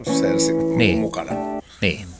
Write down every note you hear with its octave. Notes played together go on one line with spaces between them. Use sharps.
E3 A3 C#4
A3 D4 G4